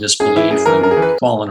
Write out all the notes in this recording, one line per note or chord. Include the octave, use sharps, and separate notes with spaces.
F#2 G#4
E3 E4
F#2 G#4
E3 A#4
F#2 A#4
G#4
E3
B4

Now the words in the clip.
disbelief and falling